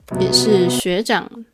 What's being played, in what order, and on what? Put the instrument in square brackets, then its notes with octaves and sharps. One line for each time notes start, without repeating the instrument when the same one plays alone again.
[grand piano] C2 B2 F#3 [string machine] B3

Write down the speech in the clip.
也是学长